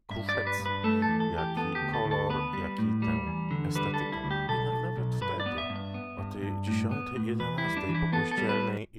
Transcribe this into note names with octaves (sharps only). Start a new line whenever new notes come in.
G2 E5
D5
G3
B4
G2
B4
A3 A4
A4
E2
A4
E2
G4
B3 A4
G4
D2
A4
D2
A4
B3 B4
G3
A2
G3
E2
D3
G3 B4
A4
G3
E4
D2
G4
B1 A4
B1
B1
G2 B4
D5
B3
E5
G2
E5
B3
G2
G2
A2
B3
A2
E2 B4
E4
G3
D4
E3
E4
B3 A4
A4
G3
B4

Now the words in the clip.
kruszec, jak i kolor, jak i tę estetykę. Jednak nawet wtedy, o tej 10, 11 po kościelnej